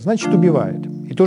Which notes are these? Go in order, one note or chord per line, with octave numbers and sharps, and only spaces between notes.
D3 F3 A3 D4 F4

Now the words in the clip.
значит убивает. И то